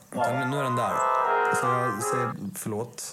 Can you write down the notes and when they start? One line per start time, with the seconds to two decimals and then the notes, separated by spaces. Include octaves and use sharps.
0.18 F5 A5
0.51 B4 D#5 C6
0.88 D#4 G4 A4 B4 C5 E5
1.24 G#3 C4 F#4 G#4 A#4
1.61 F4 G4
2.00 G3 C4 C#4 G#4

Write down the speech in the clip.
Utan nu är den där. Så jag säger förlåt.